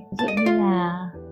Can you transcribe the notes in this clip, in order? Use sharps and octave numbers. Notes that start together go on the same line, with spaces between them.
A5
D#5
D5
F4